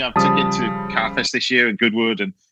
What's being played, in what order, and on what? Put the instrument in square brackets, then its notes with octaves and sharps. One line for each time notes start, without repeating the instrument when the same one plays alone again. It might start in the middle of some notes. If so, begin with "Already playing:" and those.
[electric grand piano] C#3 F3 G3 [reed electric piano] A5 D#6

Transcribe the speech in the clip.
I've took it to Carfest this year and Goodwood and